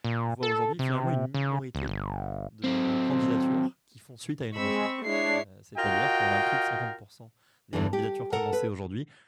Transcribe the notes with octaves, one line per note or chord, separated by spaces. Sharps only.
A#2
A4
C3
C#3
C#2
G1
F#3 C4
G#3 C4 B5 C#6 E6
G#3 D4 E4 C#5 C7
F4 F#4 A#4 D#5 G5
E2 G2 D3 E3
G4
A4 A#4 F#5
B4